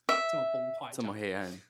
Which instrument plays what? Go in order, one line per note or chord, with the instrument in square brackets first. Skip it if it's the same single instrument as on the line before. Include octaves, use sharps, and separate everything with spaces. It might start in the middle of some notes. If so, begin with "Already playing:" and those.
[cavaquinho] E5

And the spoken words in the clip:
这么崩坏，这么黑暗？